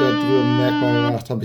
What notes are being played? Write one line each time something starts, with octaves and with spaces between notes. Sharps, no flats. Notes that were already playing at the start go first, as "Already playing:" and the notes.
Already playing: D4